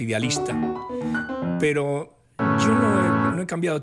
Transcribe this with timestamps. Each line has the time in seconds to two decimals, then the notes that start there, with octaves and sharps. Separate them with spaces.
0.21 D3
0.36 F#4
0.50 D#2
0.63 F#4
0.75 B5
0.89 B3
1.01 D#2
1.15 F#6
1.29 C4
1.42 F2
2.39 F#2 A2 C#3 A3 B3 C#4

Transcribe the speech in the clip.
idealista. Pero yo no he, no he, cambiado